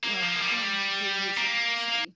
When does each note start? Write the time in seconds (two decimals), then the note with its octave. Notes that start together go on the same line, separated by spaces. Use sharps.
0.04 A#3
0.22 F3
0.35 A#3
0.41 G3
1.37 A#3